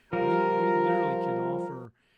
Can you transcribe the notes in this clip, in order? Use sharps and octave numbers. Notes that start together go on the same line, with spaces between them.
F3 G3 F4 A#4